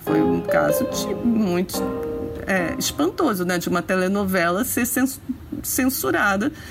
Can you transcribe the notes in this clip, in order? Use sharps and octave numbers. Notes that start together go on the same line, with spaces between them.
F3 G#3 C4 G#4
D5
C5
F3 G#3 C4
G3 C4 D#4 A#4
G3 C4 D#4